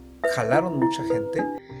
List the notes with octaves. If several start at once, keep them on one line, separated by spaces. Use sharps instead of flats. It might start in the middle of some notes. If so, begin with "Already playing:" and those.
B4 E5
E4
E4
B4
D4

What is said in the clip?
jalaron mucha gente